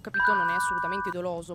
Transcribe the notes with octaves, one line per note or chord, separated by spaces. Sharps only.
G6
B5
F#6
D6
F#6